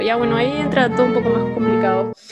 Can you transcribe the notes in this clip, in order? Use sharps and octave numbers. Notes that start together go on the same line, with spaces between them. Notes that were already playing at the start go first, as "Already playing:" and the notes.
Already playing: G#4
D2 C#3 E3
D2 D3 F3 G#3
E2 C#3 F#3 A3 A4
B2 G#3 A#4
A#2 G3 A#3 A4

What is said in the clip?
Ya, bueno, ahí entra todo un poco más complicado.